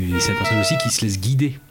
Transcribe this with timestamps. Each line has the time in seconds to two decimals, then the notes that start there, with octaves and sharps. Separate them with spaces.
0.13 A#4
0.44 E5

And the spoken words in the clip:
c'est un personnage aussi qui se laisse guider.